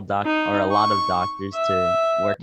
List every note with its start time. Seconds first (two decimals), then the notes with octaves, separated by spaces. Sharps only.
0.25 D#4
0.72 C#6
1.54 E5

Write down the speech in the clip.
doc or a lot of doctors to work